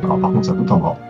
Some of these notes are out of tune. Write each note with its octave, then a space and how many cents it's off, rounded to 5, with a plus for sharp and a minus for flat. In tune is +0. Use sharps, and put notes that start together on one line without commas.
F#3 +20